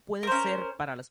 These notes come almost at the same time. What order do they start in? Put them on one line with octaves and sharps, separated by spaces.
A#4 C5 C#4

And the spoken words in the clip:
puede ser para las